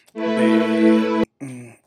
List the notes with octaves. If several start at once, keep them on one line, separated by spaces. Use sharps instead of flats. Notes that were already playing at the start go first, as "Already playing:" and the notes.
A3 E4 B4